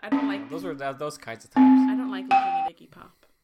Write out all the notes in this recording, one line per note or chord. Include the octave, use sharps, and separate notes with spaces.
C#4
C4
G5